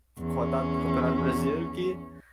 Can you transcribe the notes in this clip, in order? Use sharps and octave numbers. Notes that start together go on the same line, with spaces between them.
E2 C#4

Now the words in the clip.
rodada do Campeonato Brasileiro, que